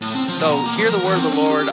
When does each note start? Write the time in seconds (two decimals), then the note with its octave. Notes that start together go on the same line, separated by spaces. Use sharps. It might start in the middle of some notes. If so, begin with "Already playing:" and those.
0.02 A2
0.15 C4
0.28 F3
0.40 B2
0.52 A#5
0.66 A#3
0.77 F3
0.90 A#4
1.05 E2
1.17 C4
1.33 C#4
1.50 G4